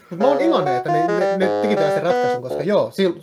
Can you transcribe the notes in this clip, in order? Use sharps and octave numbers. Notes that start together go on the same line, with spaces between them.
C#3
F#3
F#4
F4
G#3
G3
G#2
G3
B3
D2